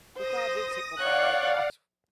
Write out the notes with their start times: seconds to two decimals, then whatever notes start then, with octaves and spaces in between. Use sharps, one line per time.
0.17 C5 D#6 A#6
0.98 C#5 D5 F5 F#5 F#6